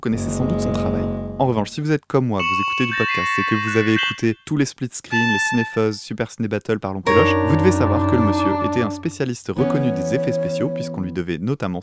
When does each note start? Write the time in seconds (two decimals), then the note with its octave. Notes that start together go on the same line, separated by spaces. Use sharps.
0.12 F#1 G#3
2.40 C#6 C#7 E7 F#7
2.92 G6 A6 A#6 E7
3.07 A6 B6 C7 D#7
3.67 F#6
3.96 G6 B6 C7 E7 F#7 G7
5.10 A5
7.07 F#2 D4 D#4 A#4 C#5
9.56 E3 B3 C#4 C#5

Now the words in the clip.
connaissez sans doute son travail. En revanche, si vous êtes comme moi, que vous écoutez du podcast et que vous avez écouté tous les split screens, les cinéphoses, Super Ciné Battle par Péloche, vous devez savoir que le monsieur était un spécialiste reconnu des effets spéciaux puisqu'on lui devait notamment